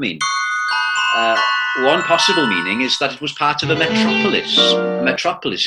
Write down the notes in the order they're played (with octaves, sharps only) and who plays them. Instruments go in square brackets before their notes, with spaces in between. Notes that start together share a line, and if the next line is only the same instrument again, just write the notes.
[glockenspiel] C#6 D#6 F#6 C7 C#7 G7
A5 B5 F#6 G6
B5 C6 E7
A5 B5 C#6 F#6 A6 B6
E6 E7
A#5 B5 F#6 A6 F#7
[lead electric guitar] C#3
B4
A3
G4
[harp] F#3 D4 F4 A#4 D5 F6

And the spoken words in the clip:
mean? Uh, one possible meaning is that it was part of a metropolis. A metropolis